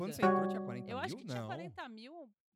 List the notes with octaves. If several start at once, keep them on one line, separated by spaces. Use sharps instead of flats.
G3 F#4 C#5